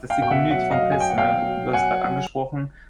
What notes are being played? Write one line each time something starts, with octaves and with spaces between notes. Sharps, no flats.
F5 G5
B2 G5
E5 F#5
F#3 E5 F#5
D#5 F5
F#3
G#5
G5
B2 F#5
F5 G5
F#3
F#3 F#5 G#5
F#3